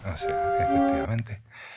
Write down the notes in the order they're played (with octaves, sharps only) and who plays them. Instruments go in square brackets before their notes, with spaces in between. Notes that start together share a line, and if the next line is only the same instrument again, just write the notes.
[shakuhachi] G4 [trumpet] F5
[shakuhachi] C#4 [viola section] G4